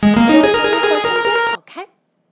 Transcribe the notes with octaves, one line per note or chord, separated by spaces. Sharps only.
G#3
A#3
D#4
G#4
A#4
G#4
A#4
G#4
A#4
A#4